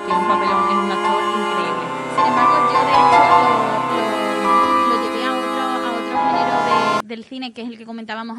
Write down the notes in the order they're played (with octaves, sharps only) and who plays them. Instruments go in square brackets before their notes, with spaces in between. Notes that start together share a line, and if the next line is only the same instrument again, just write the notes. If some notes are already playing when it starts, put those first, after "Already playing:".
Already playing: [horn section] G#3 D4 F4
[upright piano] A5 C6
A5 C6
B5 D6
A5 C6
[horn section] C3 E3 B3 D4
[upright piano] A5 C6
B5 D6
A5 C6
G#5 B5
F5 A5
A5 C6
[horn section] G#3 C4 E4 G#4
[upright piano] B5 D6
B5 D6
[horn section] C3 E3 G#3 D4 F4 [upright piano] G#5 B5
[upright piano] F5 A5
G#5 B5
A5 C6